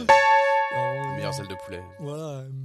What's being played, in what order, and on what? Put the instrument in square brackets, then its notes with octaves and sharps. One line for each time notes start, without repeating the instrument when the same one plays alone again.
[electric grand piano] C#5 A5